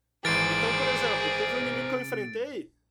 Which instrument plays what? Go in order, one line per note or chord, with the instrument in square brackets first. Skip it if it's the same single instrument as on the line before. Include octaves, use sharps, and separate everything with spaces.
[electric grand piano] G#1 E3 [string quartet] G#4 D6 [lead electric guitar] A#4 C5 [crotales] A6 D7